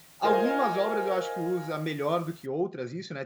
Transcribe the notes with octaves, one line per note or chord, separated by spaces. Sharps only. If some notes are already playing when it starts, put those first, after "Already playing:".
F4 A#4 C5 D#5 G#5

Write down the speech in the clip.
Algumas obras eu acho que usa melhor do que outras, isso, né?